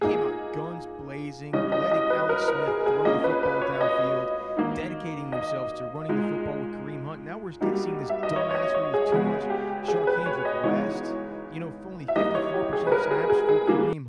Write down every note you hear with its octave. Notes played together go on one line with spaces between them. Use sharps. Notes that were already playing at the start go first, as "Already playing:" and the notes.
A#2 A#3 D#4 G#4
C#3 E3 G3 C#4 D#5
D#5
D#5
B4
A#4
A#4
G#4
G#4
A#2 A#3 C#4 D#5
B4
B4
C#5
D#5
D#3 A#3 D#4
D#5
A#2 G#3 D#4
B2 G3 A#3 D#4
E5
D#5
C#5
C#5
D#5
C#5
G#4
C#3 G#3 B3 G#4
G4
G#4
B4
C#5
D#5
C#3 E3 G#3 B3 D#4 C#5
E5
E3 G3 A#3 D#4 D#5
C#5
G4
G#4
B4
A#4
G#4
G#4
G#4
E3 G3 A#3 G#4